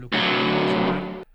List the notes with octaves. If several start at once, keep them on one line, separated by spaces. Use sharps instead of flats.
D2 F#3